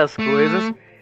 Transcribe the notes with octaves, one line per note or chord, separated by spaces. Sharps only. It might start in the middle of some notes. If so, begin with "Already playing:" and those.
A3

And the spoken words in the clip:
as coisas,